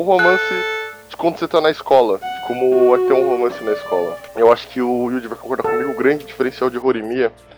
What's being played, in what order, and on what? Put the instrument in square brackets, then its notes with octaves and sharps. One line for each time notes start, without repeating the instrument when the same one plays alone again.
[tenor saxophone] A4 [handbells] F#6
[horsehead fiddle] F#5
F#4
D5
[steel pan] A4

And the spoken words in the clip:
um romance de quando você tá na escola. De como é ter um romance na escola. Eu acho que o Yuji vai concordar comigo, o grande diferencial de Horimiya